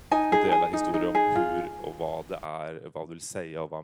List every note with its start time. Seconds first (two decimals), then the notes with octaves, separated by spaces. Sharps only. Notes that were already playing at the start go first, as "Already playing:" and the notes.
0.11 D#4 G#5
0.32 G#4
0.52 G#4
0.73 D#4
0.94 D#4
1.15 G#4
1.35 F4